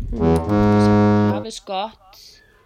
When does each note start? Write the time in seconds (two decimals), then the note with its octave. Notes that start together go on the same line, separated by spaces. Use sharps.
0.19 E2
0.47 G#2